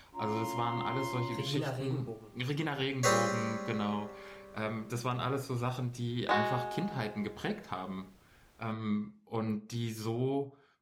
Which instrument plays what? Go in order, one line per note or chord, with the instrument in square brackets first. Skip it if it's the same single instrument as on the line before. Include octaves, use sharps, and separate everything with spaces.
[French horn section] C#4 F4 [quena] A#5 [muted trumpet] C6
[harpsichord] G3 C4 G#4 B4 C#5
[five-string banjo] G#3 F#4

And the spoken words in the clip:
Also das waren alles solche Regina Geschichten. Regenbogen. Regina Regenbogen, genau. Ähm, das waren alles so Sachen, die einfach Kindheiten geprägt haben. Ähm, und die so